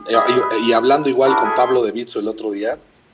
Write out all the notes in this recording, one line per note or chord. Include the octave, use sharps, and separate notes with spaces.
G3 G#4 D#5 E5
B4
D4 E4 F#4 A#4
G#4 A4 E5 G#5
C6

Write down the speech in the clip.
y, y, hablando igual con Pablo de Bitso el otro día,